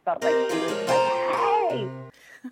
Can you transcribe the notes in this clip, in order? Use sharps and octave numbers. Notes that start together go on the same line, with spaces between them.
C4 G4 A#4 D#5
E3 F3 F4 G4 G#4
F3 G#3 A#4 C#5
F4 A4 C5 D5 G5 A#5
F4 A#4
C3